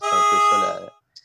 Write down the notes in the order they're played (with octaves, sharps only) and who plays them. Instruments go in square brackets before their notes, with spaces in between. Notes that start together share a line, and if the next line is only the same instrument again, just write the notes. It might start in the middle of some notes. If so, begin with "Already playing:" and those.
[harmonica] G#4 E5